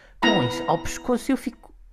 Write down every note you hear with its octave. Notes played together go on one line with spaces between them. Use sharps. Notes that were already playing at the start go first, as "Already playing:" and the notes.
B3 E4 A#5 B5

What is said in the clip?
Com isso ao pescoço eu fico